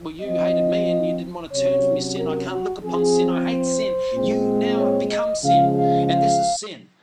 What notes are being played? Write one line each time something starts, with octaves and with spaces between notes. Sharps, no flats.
F3 C4 D#5
C3 F#3 C#4 C#5
A#4
F#4
F3 C4 G#4
C5
A#2 G#3 C4
C#5
D#5
C#3 F3 G#3 F5
F5
F5